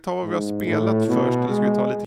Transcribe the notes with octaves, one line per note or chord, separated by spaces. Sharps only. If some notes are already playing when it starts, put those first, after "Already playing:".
G#2
A2
B2
G#3